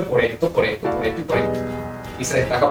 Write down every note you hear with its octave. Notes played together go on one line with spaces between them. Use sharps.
A3 E4 F#4 A4 D5 F5
B1 E2 G3 G#4 B4 D#5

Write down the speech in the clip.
por esto, por esto, por esto y por esto. Y se destaca